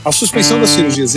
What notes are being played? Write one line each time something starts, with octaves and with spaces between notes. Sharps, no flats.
D3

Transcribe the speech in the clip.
a suspensão das cirurgias